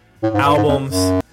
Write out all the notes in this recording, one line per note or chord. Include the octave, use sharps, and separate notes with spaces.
A2
G#2
G2
G#2
F2
F#2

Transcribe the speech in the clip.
albums.